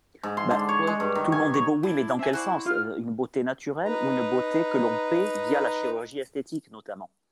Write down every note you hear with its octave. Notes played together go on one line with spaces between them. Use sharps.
G#2
C6
D3
C#5
G#3
G2
D#3
G#5
C#5
D4 E4
C4 E5 G#5
E4 F#4 C5 D5
F4 F6
D#4 B4 A#5